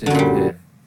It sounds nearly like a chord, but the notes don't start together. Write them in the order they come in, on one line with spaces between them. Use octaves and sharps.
D3 F#2 A#2 G3